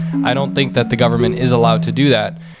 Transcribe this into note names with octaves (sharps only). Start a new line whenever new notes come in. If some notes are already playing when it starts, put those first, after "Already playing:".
Already playing: E3
C#4
F#3
F#3
A3
E3
F#4
E3
E3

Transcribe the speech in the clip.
I don't think that the government is allowed to do that.